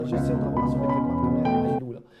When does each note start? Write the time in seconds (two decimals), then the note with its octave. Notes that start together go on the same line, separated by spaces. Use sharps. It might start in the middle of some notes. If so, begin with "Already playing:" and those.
Already playing: B2
0.12 C#2
0.35 C#2
0.56 B2 B5
0.78 C#4
0.89 B5
1.00 E2
1.22 B2
1.45 A3 G5